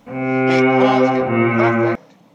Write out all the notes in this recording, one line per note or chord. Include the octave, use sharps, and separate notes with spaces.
C3
A#2